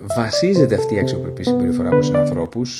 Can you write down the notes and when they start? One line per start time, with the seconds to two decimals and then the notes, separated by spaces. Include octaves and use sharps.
0.10 D2 E5
0.33 D5
0.56 C3 C5
0.78 A4
1.02 C3
1.47 B3
1.92 D3 B4
2.15 D5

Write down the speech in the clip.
βασίζεται αυτή η αξιοπρεπή συμπεριφορά προς τους ανθρώπους